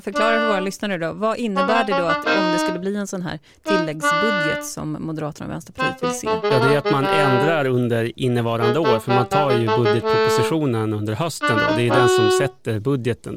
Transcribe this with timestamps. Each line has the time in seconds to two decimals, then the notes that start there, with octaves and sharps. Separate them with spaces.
0.15 D4
1.56 C#4
1.68 B3
1.74 C4
1.91 C#4
2.09 D4
2.26 A#3 C4 D#4
3.68 D#4
4.04 D4
5.80 C4
6.03 B3
6.26 A3
6.43 G#3
6.50 A3
6.61 A#3
6.67 A3
6.85 G#3
7.03 G3
8.62 G#3
8.84 A3
9.09 G3
9.32 G3
9.49 G#3
9.67 A3
9.85 G#3
10.02 A3
11.43 D4
11.56 D4
11.67 D#4
11.90 C#4 D#4 F#4